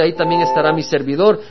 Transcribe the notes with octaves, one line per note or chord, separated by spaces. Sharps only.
C3 A5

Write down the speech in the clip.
ahí también estará mi servidor.